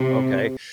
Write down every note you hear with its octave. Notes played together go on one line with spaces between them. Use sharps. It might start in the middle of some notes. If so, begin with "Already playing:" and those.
Already playing: C3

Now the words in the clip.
okay?